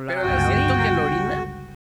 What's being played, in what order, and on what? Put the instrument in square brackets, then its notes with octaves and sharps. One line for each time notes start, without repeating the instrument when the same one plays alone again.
[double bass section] G1 C#2 [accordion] F#4 [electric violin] G5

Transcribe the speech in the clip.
la, pero la orinan- que lo orinan,